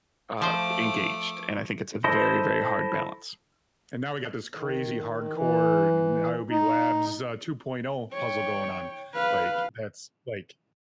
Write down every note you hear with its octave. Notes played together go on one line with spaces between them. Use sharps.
F3 A3 C5 D6
E4 A4 C5 D#5
D#3
E3
D#4
C#5 G5
B4 F5